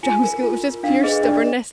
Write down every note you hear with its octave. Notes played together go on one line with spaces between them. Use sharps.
F4 G#5
A#4
F4
A#4
D4 F5
G#4 B4 D#5
D4 D5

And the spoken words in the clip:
drama school. It was just pure stubbornness.